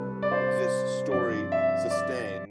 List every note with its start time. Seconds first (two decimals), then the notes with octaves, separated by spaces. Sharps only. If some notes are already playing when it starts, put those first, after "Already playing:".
Already playing: C2 C3 G3 C4 A4 B4
0.22 D5
0.31 C5
1.11 G2 F3 C4 D5
1.52 E5
1.90 D5